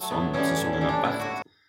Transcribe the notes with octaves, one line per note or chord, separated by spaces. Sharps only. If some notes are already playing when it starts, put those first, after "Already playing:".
Already playing: F#3 A3
A2 B3
E3 G3 C#4
A2
C#4
E3 G3
D4
A2 E4
F#4